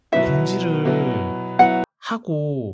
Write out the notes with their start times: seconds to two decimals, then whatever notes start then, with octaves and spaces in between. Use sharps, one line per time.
0.12 B2 F#3 B3 E4 E5
0.85 B2 F#3 B3 E4
1.59 F#3 B3 E4 F#5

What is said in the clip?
공지를 하고